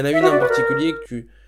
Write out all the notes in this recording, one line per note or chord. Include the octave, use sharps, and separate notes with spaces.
E5
F#4
D5
B4
A#4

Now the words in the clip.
en a une en particulier que tu,